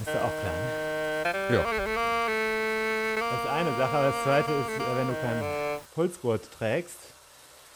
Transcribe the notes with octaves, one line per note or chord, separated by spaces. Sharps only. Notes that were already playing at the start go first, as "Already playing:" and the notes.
D#3
F3
G3
A#3
A3
G3
A3
A#3
A3
A3
A#3
A#3
A3
A#3
D#3
D3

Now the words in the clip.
Ist doch auch klar, ne? Ja. Das ist eine Sache, aber das zweite ist, äh, wenn du keinen Pulsgurt trägst,